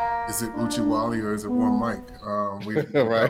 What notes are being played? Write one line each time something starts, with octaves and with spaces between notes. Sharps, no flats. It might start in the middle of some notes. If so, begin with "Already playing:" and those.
Already playing: A#3
D4
B3